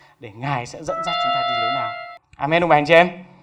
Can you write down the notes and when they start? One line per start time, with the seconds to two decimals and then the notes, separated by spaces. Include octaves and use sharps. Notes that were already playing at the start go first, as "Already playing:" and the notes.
0.89 E5
1.07 F5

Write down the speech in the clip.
để Ngài sẽ dẫn dắt chúng ta đi lối nào Amen ông bà anh chị em